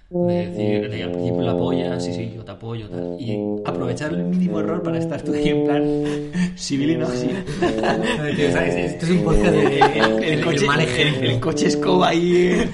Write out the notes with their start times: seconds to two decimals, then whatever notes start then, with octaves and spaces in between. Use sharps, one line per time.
0.13 F3
0.52 G#2
0.91 F2
2.87 F2
3.26 G#2
3.66 F2
4.04 F2
4.44 G#2
4.82 E3
5.22 D3
6.79 B2
7.57 A2
8.35 F2
9.13 G#2
9.92 A2
10.31 B2
10.70 B2
11.09 C3
11.48 D3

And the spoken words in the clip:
De decir, de, al principio la apoyas, sí, sí, yo te apoyo, tal. Y aprovechar el mínimo error para estar tú ahí en plan civilino. Tío, o sea, es- Esto es un podcast de el, el mal ejemplo. el, el coche escoba ahí.